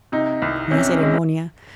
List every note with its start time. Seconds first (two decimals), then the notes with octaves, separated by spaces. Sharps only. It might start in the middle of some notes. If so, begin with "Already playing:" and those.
0.12 C3 D#4
0.42 C2
0.71 C3 C#4
0.91 C#4
1.01 G#3